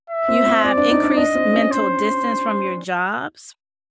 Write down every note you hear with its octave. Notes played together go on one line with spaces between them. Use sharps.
E5
C4
C4
C4 D5
D4
D#4
D4
D4 D#5
C4
C#4
C5